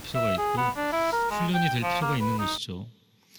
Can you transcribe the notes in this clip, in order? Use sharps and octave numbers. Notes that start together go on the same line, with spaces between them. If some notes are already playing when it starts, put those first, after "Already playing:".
E5
G#4
B3
D4
E4
A#4
G#3
G5
F3
A#3
B4
D#4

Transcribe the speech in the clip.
필요가 있고 훈련이 될 필요가 있는 것이죠.